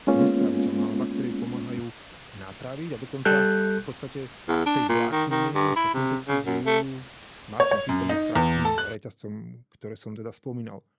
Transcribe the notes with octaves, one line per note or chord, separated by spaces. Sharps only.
G#3 A#3 B3 C#4 F4
G3 A4 F#6 G6
E2
D4
A#2
D#3
D#3
G2
E4
C3
C#3
F#2
A3
C#5
C#5
F#2
D#4
E2
A4
F#6